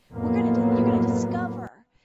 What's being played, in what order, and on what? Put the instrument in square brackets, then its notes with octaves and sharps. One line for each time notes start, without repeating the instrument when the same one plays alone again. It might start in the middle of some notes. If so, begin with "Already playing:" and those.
[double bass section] F2 A2 F#3 A#3 B3